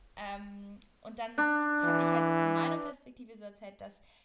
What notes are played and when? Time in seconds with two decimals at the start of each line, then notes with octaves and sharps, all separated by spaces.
1.38 D4
1.84 E3